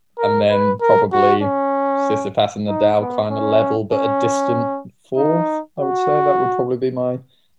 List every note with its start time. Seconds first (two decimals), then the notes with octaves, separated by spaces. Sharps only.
0.18 A#4
0.50 B4
0.81 A#4
1.13 F#4
1.43 C#4
2.69 D#4
3.00 B3
3.31 C#4
3.92 C#4
5.17 D#4
5.80 F#4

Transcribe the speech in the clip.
and then probably Tsitsipas and Nadal kind of level, but a distant fourth. I would say that would probably be my